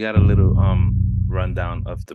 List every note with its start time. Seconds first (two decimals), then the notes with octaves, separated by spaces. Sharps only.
0.16 F1 A#1 F#2